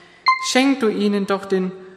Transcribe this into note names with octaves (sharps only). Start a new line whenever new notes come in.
C6 C7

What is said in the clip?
Schenk du ihnen doch den